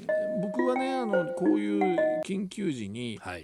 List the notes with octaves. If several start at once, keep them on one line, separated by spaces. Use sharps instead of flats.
D#5
F4
G5
C5
D#4
F#5
D#5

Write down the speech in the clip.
僕はねあのこういう緊急時に